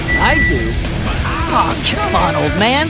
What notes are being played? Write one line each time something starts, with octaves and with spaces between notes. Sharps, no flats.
B6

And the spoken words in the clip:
I do. Oh, come on, old man.